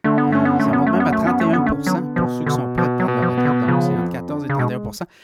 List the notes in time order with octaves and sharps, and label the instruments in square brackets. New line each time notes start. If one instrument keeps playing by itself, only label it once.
[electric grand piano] D3 [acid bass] A3
[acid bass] B3
[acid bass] A3 [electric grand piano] C#4
[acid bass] B3
A3
[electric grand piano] F#2
[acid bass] B3
A3
[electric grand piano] F#2 [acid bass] B3
[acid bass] A3
[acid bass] B3 [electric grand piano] C#4
[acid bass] A3
[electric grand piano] D3 [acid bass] B3
[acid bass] A3
[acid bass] F#3 [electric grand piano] B3
[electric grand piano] B2 [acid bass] F3
[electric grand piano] B2 [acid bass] D3
[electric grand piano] B2 [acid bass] F3
[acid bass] F#3
[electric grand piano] B2
[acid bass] F3
[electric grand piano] B3
[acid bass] D3
[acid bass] C#3 [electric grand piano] F3
[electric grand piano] F2
D4
[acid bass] C#3
[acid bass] B2 [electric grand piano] G#3